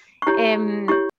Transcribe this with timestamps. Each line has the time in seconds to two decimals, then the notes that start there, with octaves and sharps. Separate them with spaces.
0.22 C#6
0.27 E4 G4 C#5 A#5
0.88 E4 G4 C#5 C#6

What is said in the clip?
Em,